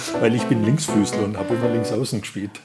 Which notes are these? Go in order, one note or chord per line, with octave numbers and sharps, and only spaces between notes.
E4
B2 B3 D4
A3 C4
F3
G#3
B2 F3 A3
G#3 B3
D4
C4
B2 B3 D4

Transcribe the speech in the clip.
weil ich bin Linksfüßler und habe immer Linksaußen gespielt.